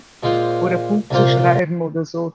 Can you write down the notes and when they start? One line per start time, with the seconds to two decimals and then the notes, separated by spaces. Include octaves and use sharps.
0.23 A#2 G#3 F4 C5
1.11 C2 A#2 A#3 F4 C5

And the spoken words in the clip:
oder Buch zu schreiben oder so.